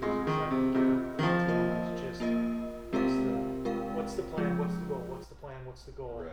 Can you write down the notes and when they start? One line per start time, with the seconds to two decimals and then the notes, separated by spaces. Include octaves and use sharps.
0.02 G#3 C4 F4 G#4 D#5
0.27 D#3
0.51 C3
0.74 C3 C4 F4 G#4 D#5
1.19 D#3
1.23 F3
1.48 A#3 F4 A#4 D#5
2.20 A#3 F4 A#4 D#5
2.93 C3 G#3 F4 A#4 F5
3.65 G#3 F4 A#4 F5
4.37 F3 G#3 F4 G#4